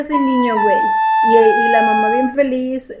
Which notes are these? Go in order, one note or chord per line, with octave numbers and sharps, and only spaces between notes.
B5
A5
G#5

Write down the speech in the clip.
ese niño, güey. Y, y, la mamá bien feliz